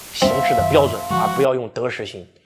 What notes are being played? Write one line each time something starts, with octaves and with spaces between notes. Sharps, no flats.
F3 B3 C4 F4 E5
F#2 D#3 A5
E3 F3 G#3 F#4